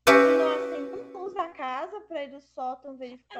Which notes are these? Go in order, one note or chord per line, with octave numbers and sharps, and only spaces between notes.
C#4 E4 F#4 G4 B4